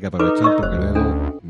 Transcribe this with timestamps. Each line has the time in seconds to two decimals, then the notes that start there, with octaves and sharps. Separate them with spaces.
0.19 D#4 A4 B4 D6
0.42 D#5 C#6 E6
0.63 F1 C5
0.77 D2
0.95 C#4 D4 A4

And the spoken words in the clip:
que aprovechar porque luego